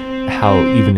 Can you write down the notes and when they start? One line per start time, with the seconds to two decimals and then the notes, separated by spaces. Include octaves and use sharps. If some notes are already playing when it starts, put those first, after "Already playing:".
Already playing: C4
0.38 C4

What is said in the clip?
how even